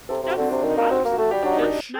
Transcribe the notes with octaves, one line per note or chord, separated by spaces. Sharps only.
C3 A4
C3
F#4
D3 C4
C3 D4
D#3
D#4
A#3
C4 F#4
A#3
F#4
A3
G3 G4
F#3 D4
D#4
D#3